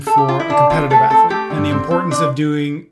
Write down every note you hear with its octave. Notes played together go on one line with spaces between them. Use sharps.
A4
G4
F4
E4
D3 D4
C4 F4
A3 A4
C4 A4
A3 G4
D3
C4
C4
C4 D4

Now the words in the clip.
for a competitive athlete, and mm-hmm. the importance of doing